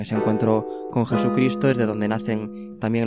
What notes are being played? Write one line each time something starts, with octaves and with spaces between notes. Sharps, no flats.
D#4 F#4 G4 A4 B4 F#5
G3 G#3 F4 B4 D#6